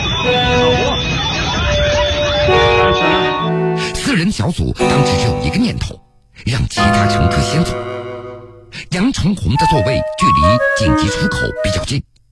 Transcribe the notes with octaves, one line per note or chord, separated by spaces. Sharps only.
B3
D5
F#4 G#4 A#4
D4 D#4
E3 A3
D3 F#3 G3 B3 F#4
G#2 B2 G#3 F4 C6 D#6
A5
D#5
C#6
D#5
C#5
D#4
B4
D#5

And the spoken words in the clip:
老婆，安全了。四人小组当时只有一个念头，让其他乘客先走。杨成红的座位距离紧急出口比较近，